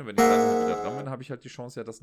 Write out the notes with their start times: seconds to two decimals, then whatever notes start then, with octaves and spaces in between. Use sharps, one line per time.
0.18 G#2 A#3 E5 F#5